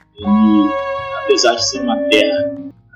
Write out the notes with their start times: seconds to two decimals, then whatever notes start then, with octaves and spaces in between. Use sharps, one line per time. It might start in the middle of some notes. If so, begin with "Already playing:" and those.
0.25 C#5 F#5 B5
1.74 C4 C#4 D5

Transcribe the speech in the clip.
ele apesar de ser uma terra